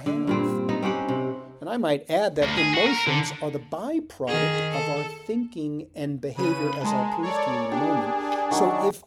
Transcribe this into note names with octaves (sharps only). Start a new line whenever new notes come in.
D3
G2 A#2 C4
B3 D#4 D#5
C4 C#4 G4 F#5
C3
D2
G#4
F#4
A#4
D3
D#3 G#4
A4
C#3 B4 D#7
G#3 A#4 G#5 A5 C6
A4 C#5 D5
D4 G4 G#4
D#3 F#3 C#6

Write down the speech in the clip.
have. And I might add that emotions are the byproduct of our thinking and behavior, as I'll prove to you in a moment. So if